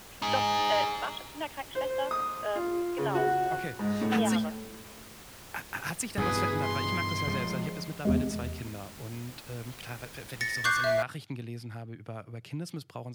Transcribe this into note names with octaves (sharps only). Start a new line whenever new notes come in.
D#4 G#4
C5
D#6
F4
C#3
F#4
G#2
A2
G2 B2 E3 G#4 B4
C6
F3 G#3
E2 C3 G#3
A6 A#6 C#7
C#6 D6 F#6 G6 C7
E5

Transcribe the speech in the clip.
Doch, äh, ich war schon Kinderkrankenschwester, ähm, genau. Ähm, okay. Hat sich, hat sich da was verändert? Weil ich mag das ja selbst. Also ich habe jetzt mittlerweile zwei Kinder. Und ähm, klar, wenn ich sowas in den Nachrichten gelesen habe über, über Kindesmissbrauch und